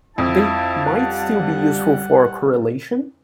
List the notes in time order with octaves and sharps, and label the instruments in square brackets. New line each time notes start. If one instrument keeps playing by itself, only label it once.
[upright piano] F2 [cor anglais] E4 [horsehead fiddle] F5 A5
[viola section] G3 [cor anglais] F#5